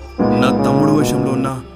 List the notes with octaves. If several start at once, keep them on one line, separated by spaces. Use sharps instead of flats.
A#2 G#3 B3 D#4
C#3
B2